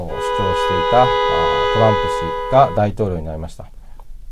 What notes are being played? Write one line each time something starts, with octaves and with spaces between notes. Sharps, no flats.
G#4 B4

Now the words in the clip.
主張していたトランプ氏が大統領になりました。